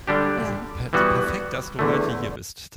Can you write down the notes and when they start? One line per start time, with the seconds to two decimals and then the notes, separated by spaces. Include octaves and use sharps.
0.07 D3 G3 D4 G4
0.93 E3 G3 B3 F#4
1.79 E2 D3 A3